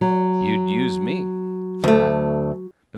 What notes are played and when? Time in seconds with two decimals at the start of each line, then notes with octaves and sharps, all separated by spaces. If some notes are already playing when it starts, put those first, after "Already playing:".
0.01 F#3
1.84 D2 A3